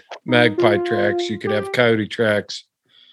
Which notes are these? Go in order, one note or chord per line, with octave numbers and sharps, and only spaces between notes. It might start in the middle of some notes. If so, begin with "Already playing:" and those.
D#4
F4
G4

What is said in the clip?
magpie tracks. You could have coyote tracks.